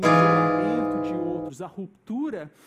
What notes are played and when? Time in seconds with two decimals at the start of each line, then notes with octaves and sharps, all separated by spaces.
0.02 G#2 E3 F4 G#4 D5